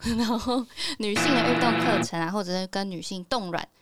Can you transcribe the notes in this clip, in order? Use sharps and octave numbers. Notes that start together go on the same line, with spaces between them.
A#2 E3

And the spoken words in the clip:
然后女性的运动课程啊，或者是跟女性动卵。